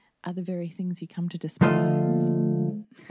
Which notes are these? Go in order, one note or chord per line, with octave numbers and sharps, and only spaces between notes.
D3 F3 A3 F4 D#5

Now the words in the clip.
are the very things you come to despise. Mm.